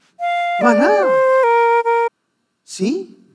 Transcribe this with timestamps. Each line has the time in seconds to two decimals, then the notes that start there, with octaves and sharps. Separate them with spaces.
0.20 F5
0.61 D5
1.03 C5
1.43 A#4
1.84 A#4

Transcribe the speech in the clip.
Más nada. ¿Sí?